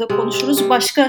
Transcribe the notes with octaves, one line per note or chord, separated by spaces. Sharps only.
C3 G#3
C3
C3 G3